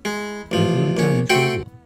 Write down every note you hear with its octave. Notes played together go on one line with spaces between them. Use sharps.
G#3
A1 F3
A#1 C#4
A3 C4 F#4 G5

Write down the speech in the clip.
也和家人说过，